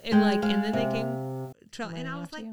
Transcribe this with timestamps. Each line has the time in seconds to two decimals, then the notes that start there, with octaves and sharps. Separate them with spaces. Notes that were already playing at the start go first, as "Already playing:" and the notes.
0.12 G#3 G5
0.42 G#3 F5
0.73 C3